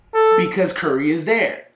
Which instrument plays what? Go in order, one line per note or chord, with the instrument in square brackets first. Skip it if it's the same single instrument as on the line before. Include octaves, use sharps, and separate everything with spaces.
[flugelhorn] A4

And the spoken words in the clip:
because Curry is there.